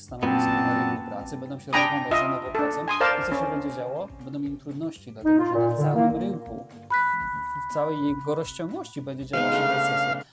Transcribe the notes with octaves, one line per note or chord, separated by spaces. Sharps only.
F#2 A#2 B3 C4 D4 F#4 A5
D4 G5 G#5 A#5 B5 D#6
F4 D#5 E5
D4 A4
G#5 C6 D#6
A#4 C5 D5 F5 A5
C#4
D#4
F4
A#2
D3
A#3
B5 F#6 B6
G#3 B3 D#4 F5
C#3 A3 D4